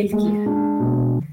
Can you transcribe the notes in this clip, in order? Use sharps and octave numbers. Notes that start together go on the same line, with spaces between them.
G#3
D4
B2